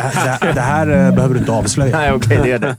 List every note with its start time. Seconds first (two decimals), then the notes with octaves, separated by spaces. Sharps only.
0.53 D3
0.67 G2
0.93 F#3
1.18 D#3
1.39 C#4
1.61 C3
1.81 B2
2.08 A3
2.22 A2
2.38 D#4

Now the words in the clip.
Det, det här eh, behöver du inte avslöja. Nej, okej, det är det.